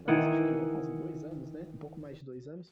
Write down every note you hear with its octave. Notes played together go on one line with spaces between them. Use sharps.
D#3 E3 F#5